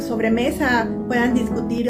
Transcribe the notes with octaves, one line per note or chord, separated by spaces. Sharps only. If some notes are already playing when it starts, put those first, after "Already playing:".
Already playing: E3 C#4 E4
G#2
F#3
G#2
E3 B3 D#4
G#3
A2
G#3
F#3 A3
G#3
G#2 A3
E3 G#3 B3